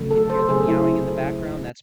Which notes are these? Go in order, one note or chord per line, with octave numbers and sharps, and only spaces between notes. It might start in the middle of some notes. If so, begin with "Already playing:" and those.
Already playing: C#3 F#3 A3
A4
C5
C#3 F#3 A3 G#4
E4